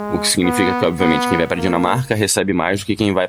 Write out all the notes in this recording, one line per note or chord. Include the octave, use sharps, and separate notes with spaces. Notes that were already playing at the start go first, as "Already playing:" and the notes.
Already playing: G#3
B3
B3
A#3